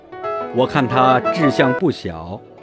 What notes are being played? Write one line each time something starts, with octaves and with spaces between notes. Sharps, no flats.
F#4
G#4 E5
B3
G#3
F#3
G#3 D5
D5
A3 E5
E4 E5
F#4
E4 D5
E4 B4